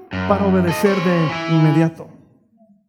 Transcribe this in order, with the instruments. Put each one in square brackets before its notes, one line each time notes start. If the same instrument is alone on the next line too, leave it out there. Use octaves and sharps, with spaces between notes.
[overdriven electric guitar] F#2
A4 D#5
C4 C#5
E3 E4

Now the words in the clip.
para obedecer de inmediato.